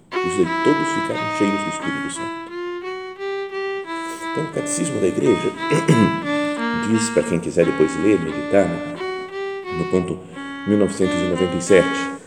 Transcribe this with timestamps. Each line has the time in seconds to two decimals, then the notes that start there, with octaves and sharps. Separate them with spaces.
0.12 F#4
0.46 E4
1.14 D#4
1.82 C#4
2.16 E4
2.50 F4
2.84 F#4
3.19 G4
3.52 G4
3.87 E4
4.20 E4
4.55 D4
5.23 D#4
5.57 E4
5.91 E4
6.24 D4
6.59 A#3
6.93 A#3
7.61 C#4
8.29 D4
8.97 F#4
9.31 G4
9.66 F#4
10.34 C#4
11.01 D4
11.35 C4
11.69 C#4